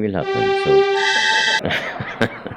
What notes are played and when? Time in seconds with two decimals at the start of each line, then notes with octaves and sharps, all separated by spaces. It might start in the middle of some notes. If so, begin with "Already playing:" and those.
0.19 G4
0.91 A5 G6 G#6 A#6 B6